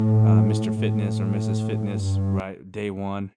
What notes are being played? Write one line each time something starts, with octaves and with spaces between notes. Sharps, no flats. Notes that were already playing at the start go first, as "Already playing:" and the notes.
Already playing: A2
A2
G2